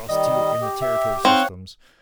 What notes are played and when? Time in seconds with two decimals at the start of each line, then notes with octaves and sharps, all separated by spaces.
0.09 D#3 G3 D#5
0.62 G4
0.82 E5
1.25 C4 D#4 C#5 F5 F#5